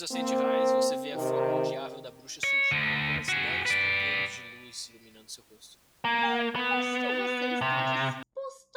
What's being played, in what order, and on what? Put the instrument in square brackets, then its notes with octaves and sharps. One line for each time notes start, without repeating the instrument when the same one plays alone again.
[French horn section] A#3 C4
C3 D#3
[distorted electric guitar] C#5
D2 D3
F#4 G#4
B4 D5
[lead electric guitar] A#3
B3
C3